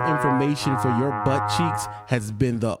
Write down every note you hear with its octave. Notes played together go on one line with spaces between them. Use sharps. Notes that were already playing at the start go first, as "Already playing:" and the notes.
Already playing: B2
G#2
G#2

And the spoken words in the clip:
information for your butt cheeks has been the